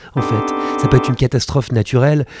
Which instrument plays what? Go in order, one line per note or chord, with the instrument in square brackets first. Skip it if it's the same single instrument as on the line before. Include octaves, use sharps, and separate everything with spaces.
[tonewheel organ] B3 C4 D4 D#4 G4 A4